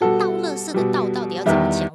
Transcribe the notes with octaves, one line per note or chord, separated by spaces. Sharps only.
B2 G3 F#4 A4
B2 G3
E2 D#3 G3 E4 G4